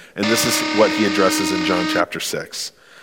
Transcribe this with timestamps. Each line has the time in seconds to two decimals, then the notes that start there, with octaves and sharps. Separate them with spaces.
0.23 D#4 D5